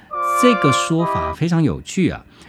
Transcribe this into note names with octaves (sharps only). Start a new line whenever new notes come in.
F4 C5 D5 D6
E4 G4 D#5 B5 D6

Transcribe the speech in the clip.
这个说法非常有趣啊。